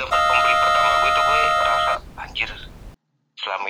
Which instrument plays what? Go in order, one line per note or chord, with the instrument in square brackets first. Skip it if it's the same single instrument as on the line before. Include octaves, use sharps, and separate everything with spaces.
[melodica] D#5 F5 E6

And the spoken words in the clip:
dapat pembeli pertama gue tuh gue rasa anjir selama